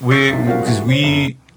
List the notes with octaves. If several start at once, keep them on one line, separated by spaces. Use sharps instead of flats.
C#6 E6 G6 A6 B6 C7
B1 C3
G3 C4 F4 F#4 A#4 F5
G2 E3 A3 F#4
C5 C#5
F#1 B1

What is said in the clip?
We because we,